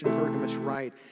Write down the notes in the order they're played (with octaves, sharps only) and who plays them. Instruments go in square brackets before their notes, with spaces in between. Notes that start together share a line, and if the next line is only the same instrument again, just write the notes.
[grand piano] C3 E3 A3 E4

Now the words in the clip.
in Pergamos write,